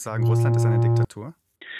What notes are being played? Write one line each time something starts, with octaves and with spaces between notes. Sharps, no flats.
A#2